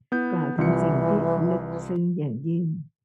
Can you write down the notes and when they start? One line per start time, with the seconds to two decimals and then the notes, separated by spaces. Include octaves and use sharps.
0.12 B3 E4 G6
0.58 C2 E3 F4 C#7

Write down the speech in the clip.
กล่าวถึงสิ่งที่ลึกซึ้งอย่างยิ่ง